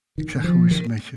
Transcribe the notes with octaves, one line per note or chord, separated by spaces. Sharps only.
D#3
F3
D#3